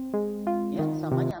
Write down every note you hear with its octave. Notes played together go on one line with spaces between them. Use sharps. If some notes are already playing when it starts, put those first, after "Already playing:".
Already playing: C4
G#3
F4
D#3
C3